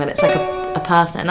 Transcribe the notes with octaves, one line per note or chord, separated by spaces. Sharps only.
D5
C#5
F#4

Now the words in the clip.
that it's like a, a person.